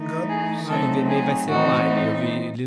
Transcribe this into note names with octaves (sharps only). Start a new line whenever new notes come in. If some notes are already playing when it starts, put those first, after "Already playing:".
Already playing: E3 A3 D#4
G#4
F#3 A3 C4 D#4 A4
G#4
A2 E3 A3 C4 D#4 F#4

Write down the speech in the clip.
engano. Ah, no VMA vai ser online. Eu vi li